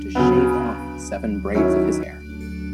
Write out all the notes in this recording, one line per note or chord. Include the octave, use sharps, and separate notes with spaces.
C#3 F#3 B3
D#3 F#3 C#4 E4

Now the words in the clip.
to shave off the seven braids of his hair.